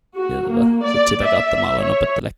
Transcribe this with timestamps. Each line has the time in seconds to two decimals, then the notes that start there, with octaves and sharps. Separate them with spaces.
0.17 F#4
0.48 A#3
0.85 D5
1.25 E5
1.82 C#5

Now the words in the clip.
Ja tota, sit sitä kautta mä aloin opettelemaan